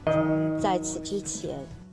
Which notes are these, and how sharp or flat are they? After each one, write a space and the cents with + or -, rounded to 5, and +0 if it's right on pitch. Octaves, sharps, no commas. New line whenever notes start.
D#3 +25 D#5 +0